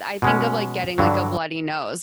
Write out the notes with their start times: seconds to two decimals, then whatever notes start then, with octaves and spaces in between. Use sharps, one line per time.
0.22 B2 G#3 C#4
0.98 G2 D3 F#3